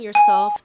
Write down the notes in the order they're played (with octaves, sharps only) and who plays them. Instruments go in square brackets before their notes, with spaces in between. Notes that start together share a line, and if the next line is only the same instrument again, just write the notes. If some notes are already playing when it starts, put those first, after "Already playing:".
[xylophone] G#5